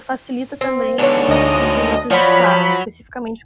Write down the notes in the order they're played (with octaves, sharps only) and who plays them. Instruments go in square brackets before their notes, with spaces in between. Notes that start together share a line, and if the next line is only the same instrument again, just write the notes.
[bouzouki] C4
[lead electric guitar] G#2 D3 [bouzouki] D4 C#5
[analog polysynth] D2 D#5
[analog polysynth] F3 B5 [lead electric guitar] F#3 [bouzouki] F#4 C#5 D5